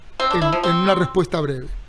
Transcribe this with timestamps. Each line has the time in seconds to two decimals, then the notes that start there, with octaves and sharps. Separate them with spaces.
0.20 C4
0.31 D4
0.41 E4
0.52 F3
0.63 C4